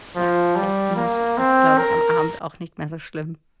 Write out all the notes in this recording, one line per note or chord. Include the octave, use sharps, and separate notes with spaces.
F3
G3
A#3
C4
A#4